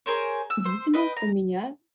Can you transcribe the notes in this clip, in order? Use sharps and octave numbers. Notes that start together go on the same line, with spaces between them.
G#4 A#4 C5 C#5
E6
C5
B4 D#5 G5
A#5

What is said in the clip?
видимо, у меня